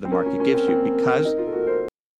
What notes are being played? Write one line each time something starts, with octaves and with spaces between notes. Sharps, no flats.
C4
C#4 A#4
C#4
C#4
C4
C4
D#4
F4
A4
F#4
C5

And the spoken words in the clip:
the market gives you because